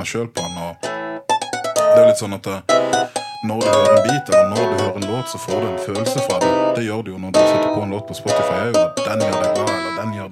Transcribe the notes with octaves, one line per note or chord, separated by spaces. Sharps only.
G#5
A2 E3 A3
A5
G#5
F#5
E5
D#3 A3 D#5
C3 E3 G#3 E5
F#5
G#5
C#3 G#3 C5
C#5
D#5
E5
F#5
D#5
C#3 F#3 A3 C5
F#4
E4
C#3 F#3 A3
C#4
C4
C#4
C#4
C3 E3 G#3 D#4
C3 E3 A3 D#4
C#3 E3 G#3
D#4
C#4
D#3 G#3 C#4
D#4
E4
F#4
E4